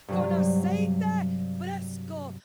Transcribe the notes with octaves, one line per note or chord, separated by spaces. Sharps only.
G2 C3 F#3